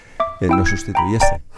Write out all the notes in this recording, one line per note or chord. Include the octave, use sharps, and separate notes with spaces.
E5 D6
E4 G5 E6
G#6 C#7
G5 A#5 B5
D5 G5 A#5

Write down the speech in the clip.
eh, nos sustituyese,